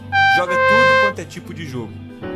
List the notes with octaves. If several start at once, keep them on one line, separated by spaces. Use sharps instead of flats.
G5
C5